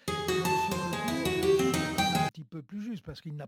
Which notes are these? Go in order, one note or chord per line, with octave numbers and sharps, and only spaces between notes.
G#4
F#4
A5
C5
G#3
E4
F#4
G4
C4
D#4
G5
G#3